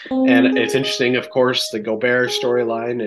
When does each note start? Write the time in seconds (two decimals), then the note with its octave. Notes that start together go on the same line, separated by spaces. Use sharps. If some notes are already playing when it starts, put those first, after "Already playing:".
0.11 C4
0.52 G#4
0.83 D#5
2.27 G#4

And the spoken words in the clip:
And it's interesting, of course, the Gobert storyline